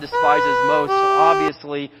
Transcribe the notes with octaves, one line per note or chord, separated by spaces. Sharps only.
B4
G4